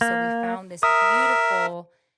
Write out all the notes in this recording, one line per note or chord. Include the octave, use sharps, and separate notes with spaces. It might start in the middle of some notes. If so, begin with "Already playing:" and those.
A#3
A#4 E5 D#6